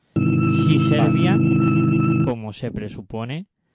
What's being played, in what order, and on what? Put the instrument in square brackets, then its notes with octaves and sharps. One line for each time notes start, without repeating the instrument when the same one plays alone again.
[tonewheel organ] G#2 C3 D#3 E3 E6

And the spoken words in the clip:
Si Serbia, como se presupone,